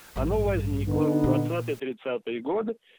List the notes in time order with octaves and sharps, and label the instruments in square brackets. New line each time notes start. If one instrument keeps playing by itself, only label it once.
[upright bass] A1 G2
[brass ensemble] D3 B3 D#4
[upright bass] A#2